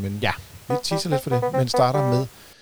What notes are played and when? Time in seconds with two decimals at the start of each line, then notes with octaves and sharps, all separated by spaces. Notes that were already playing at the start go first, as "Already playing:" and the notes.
0.70 B3
0.91 G3
1.11 C4
1.32 B3
1.42 B3
1.53 C4
1.74 B3
1.94 G3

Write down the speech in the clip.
Men Ja. vi teaser lidt for det, men starter med